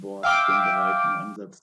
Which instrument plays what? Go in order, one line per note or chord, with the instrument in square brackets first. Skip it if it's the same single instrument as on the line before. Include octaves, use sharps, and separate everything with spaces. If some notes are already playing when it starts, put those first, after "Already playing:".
[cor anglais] E5 [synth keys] F5 G5 D6